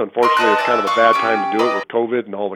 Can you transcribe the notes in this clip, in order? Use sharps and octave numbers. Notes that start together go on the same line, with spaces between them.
A#4 D#5 C6
B3 D#5 A5 F#6
D5 E5 G#5
F5 C#6 D#6 F#6
C#4 G4 D6
B4 D5 D#5 A#5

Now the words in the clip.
Unfortunately, it's kind of a bad time to do it with COVID and all the